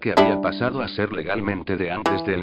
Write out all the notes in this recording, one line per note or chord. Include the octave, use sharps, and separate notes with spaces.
G3 D4 E4
E3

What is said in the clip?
que había pasado a ser legalmente de antes del